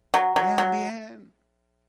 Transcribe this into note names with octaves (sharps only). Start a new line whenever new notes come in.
F#3
F#3
F#3